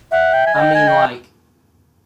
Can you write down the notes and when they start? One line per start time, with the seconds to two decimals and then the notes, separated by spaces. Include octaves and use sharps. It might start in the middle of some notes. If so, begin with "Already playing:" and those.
0.12 E5 F#5
0.33 G5
0.47 G#5
0.55 D#5
0.60 G5
0.74 G#5
0.88 G5